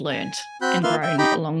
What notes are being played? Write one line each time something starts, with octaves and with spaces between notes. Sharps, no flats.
G#5
C4 F#4 B5 F#6 G6
A#3 F4 B4 E5 C6 F6
E5 G5
D#4 G4 G5 A#5 B5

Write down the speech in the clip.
learned and grown along